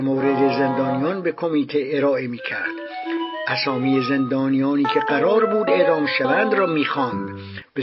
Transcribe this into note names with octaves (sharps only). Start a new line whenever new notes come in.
C#3 F3 C#4
C5
F#6
E4
D5
F#5
E4
B5
D#5
G#5
G#4
F#5
D#6
A4
A#3
E5
C#4
G#5
C5
C4
E6
B4
G2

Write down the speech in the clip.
مورد زندانیان به کمیته ارائه می کرد اسامی زندانیانی که قرار بود اعدام شوند را می‌خواند. به